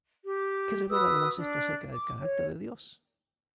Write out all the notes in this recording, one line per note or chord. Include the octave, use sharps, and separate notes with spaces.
G4
F#4 B4 D#6 E6
D4
D6
C#5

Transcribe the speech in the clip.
¿Qué revela además esto acerca del carácter de Dios?